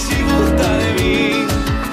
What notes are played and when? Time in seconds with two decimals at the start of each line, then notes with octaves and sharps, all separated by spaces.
0.15 D#3 F#3 A#3 C#4
0.91 D#3 G#3 C#4 F#4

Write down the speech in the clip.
si gusta de mí.